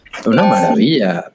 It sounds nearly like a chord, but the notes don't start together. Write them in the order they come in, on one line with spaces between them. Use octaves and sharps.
C5 A5 G5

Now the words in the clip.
una maravilla.